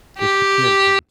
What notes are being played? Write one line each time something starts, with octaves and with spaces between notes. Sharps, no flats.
G4